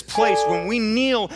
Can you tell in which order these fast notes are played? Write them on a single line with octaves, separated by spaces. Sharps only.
G#5 A4 D5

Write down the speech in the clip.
place, when we kneel